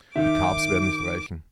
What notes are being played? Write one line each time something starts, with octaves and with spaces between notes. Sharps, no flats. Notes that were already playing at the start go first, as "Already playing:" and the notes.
D#3 D#4 G4 E5 D6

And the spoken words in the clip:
Die Carbs werden nicht reichen.